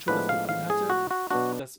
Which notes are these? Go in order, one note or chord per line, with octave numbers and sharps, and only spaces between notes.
A2 F3 G#3 B3 D4 B4
F5
F5
G#4
F#4
F#4
B2 F#3 B3 D4 F#4